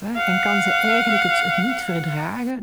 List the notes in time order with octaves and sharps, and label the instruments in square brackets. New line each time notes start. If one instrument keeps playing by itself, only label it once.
[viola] F5 F#5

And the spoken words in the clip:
hè, en kan ze eigenlijk het, niet verdragen